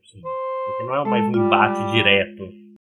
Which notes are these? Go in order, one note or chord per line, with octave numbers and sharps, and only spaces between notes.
C5
G#3 A4
G3 F4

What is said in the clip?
Sim. Porque não é mais um embate direto